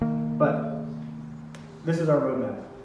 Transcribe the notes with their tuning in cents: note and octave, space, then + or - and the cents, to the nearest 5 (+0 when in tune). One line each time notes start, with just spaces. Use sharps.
D#3 +0 A#3 -30